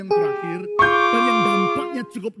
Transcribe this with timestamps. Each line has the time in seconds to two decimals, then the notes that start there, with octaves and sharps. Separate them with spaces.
0.11 G4 G#4
0.79 F4 C#6 D6 G6